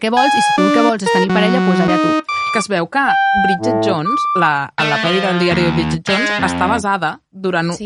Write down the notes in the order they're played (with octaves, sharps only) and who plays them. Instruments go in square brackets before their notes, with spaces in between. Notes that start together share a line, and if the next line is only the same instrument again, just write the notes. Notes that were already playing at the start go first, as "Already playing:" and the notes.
[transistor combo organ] G#5
D4
A#4
F#3
D#4
D6
[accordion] G5
A2
D6
[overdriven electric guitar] A3
F3
D#2
G#3
F2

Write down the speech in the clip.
què vols i si tu el que vols és tenir parella, doncs allà tu. Que es veu que Bridget Jones, la, la pel·li del diari de Bridget Jones, està basada durant Sí.